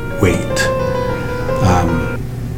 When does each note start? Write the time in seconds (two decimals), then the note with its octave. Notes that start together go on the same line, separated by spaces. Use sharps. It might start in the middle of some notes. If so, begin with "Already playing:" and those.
Already playing: G#2 A#4
0.10 C#5
0.20 D#3 F#3 A3
0.30 D5
0.50 G#2 C5
0.65 C5
0.79 D#3 F#3 A3 B4
0.95 B4
1.09 G#2 A#4
1.29 B4
1.39 E3 G#3 B3
1.48 C5
1.68 G#2 B4
1.88 A#4
1.98 G#3 B3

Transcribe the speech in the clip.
weight, um,